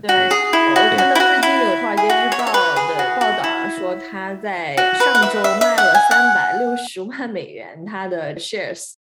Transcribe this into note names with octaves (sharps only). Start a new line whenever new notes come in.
F#4
G#4
E4
F#4
F#4
E4
F#4
E4
G#4
F#4
C#5
E5
C#5
B4
G#4
F#4
F#4
E4
F#4
B4
F#5
E5
E5
E5
F#5
G#5
F#5